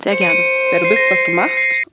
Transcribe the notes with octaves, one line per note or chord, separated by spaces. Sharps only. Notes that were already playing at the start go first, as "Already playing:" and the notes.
C5 C#7
D#7
C#7
C7
A#6
C7
C7